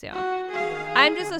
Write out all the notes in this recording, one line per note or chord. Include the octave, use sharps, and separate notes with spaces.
F#4
G#4 F5
G#4